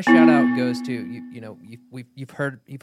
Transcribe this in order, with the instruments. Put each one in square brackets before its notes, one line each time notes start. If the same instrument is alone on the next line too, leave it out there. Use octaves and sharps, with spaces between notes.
[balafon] B3 E4